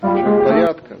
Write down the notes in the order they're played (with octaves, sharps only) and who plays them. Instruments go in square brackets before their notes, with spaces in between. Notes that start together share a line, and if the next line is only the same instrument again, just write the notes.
[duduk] G3 [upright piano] F4
[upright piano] G4
[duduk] G#3 [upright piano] G#4
[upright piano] G4
[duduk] A3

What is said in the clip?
человек порядка,